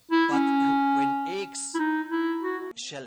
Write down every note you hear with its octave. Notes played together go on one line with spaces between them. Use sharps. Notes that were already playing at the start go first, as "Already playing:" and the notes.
E4
C#4
E4
D#4
E4
F#4